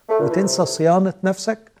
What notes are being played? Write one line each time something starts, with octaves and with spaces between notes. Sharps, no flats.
A3
A#2
E3
C3